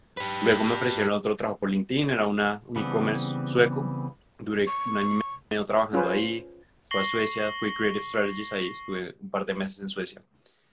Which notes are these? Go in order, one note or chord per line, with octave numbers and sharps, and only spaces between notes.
G4 B4
C#3 E3 G3 B3 C4
C#6
C#4 F4 G#4 B4 C5
C#6 A#6 C7 F#7 G7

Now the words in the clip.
Luego me ofrecieron otro trabajo por LinkedIn, era una, un e-commerce sueco. Duré un año y medio trabajando ahí. Fui a Suecia, fui Creative Strategies ahí, estuve un par de meses en Suecia.